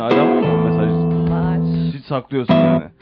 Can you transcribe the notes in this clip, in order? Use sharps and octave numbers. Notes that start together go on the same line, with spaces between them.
B3 E4 F#4 G#4 C5
E2 B2 A4
G2 E3 F#3 B3 E5